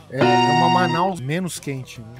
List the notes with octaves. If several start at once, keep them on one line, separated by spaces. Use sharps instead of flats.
B2 F4 F#4 F#5 A#5